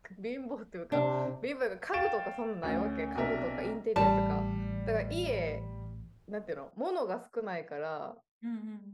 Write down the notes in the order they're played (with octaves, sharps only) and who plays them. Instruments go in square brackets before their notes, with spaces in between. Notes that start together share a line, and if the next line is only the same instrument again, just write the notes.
[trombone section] C3 [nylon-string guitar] D4
[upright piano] F5 G5 C#6 A6 D7 E7
D2 C#4
B1 C3 D4 A#4 E5
[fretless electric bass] A1 [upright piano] G3 [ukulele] A5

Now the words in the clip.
貧乏っていうか、貧乏が家具とかそんなないわけ。家具とかインテリアとか。だから家、なんていうの、物が少ないから、うんうんうん